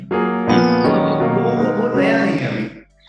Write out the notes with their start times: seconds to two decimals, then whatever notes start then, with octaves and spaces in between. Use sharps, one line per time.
0.11 F#3 A#3 F4 G#4
0.47 A#2 F3 B3
0.84 D#3 F#3 C#4
1.20 B2 F#3 A#3
1.57 G#3 D#4 A#4
1.94 C#3 F#3 C#4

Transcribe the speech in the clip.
तो लोगों को वो नया नहीं है अभी।